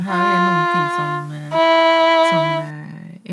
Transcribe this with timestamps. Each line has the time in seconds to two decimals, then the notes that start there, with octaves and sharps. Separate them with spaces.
0.11 F4
1.54 E4